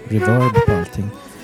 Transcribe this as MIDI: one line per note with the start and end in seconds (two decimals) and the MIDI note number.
0.19 0.37 66
0.39 0.50 84
0.54 0.66 70
0.66 0.81 68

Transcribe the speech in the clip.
reverb på allting.